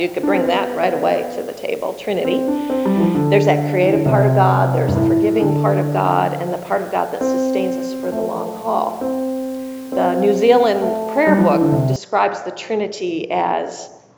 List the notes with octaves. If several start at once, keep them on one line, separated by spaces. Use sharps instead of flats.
D4
C4
B3
C4
D4
C4
G3
E3
F3
D3
E3
D3
C3
G2
A2
D3
C4
A3
C4
C4
A3
G3
F3
E3
D3
C3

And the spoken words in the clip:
You could bring that right away to the table Trinity. There's that creative part of God, there's the forgiving part of God, and the part of God that sustains us for the long haul. The New Zealand prayer book describes the Trinity as